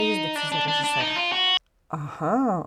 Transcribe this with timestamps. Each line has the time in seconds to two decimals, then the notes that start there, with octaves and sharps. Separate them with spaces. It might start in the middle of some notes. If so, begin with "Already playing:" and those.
Already playing: D#4
0.36 D4
0.52 D4
0.68 D4
0.84 D4
1.00 D#4
1.16 F4
1.32 F#4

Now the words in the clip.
jest decyzja reżysera. Aha,